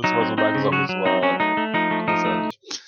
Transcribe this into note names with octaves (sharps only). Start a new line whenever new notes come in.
F#3 D#4
C4
C4 D#4
C#3
F#3 F#4
F#3
C4 D#4
F#3 C#4
A3 D#4
A3
F3 D#4
A3
F3 D#4
A3